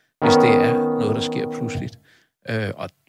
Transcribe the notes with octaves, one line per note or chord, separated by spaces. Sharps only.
D#3 B3 C#4 D#4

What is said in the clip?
hvis det er noget, der sker pludseligt. Øh, og,